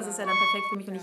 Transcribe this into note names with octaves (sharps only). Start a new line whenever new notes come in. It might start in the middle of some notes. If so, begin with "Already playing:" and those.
C#6